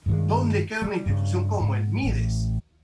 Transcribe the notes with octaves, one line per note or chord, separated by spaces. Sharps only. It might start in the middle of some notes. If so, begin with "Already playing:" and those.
G2 D#3 G#3
G3
G2 C#3
G#2
A1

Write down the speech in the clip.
¿Dónde queda una institución como el MIDES,